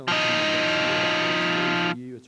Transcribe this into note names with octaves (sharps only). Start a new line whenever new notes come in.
F3 D#4